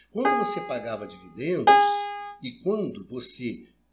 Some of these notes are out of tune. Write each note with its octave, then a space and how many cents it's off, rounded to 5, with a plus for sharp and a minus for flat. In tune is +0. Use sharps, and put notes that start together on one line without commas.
G#4 -25
G#4 -30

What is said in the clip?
Quando você pagava dividendos e quando você